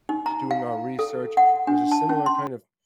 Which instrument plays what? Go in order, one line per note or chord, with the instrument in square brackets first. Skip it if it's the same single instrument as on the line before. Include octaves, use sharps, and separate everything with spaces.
[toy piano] D#4
A#5
F5
A4
F#5
D4
A5
C#4
C6